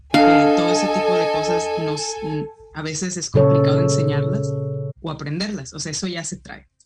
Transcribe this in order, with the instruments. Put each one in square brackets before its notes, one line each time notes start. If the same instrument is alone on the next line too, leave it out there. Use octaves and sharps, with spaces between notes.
[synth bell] D4 [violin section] A4 G#5 [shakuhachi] D#5 [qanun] F5
[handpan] A#2 C#3 A4 C#5